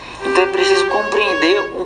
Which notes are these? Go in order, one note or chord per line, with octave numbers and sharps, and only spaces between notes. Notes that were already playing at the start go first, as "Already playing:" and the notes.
G4
G4
C#5
C#5